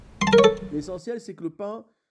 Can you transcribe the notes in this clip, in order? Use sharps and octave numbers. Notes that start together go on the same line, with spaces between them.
C6
A5
A#4
C#5
A4